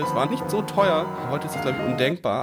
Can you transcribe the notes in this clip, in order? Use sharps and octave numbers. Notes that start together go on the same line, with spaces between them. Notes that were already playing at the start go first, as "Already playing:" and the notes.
D#2 D3 F3 B3 B5
D#2 D3 F3 B3
F#2 D#3 F#3 B5
F#2 D#3 F#3
D#2 D3 G#3 F5
F5
D#5
D3 G#3